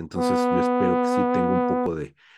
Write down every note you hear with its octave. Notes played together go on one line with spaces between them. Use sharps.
B3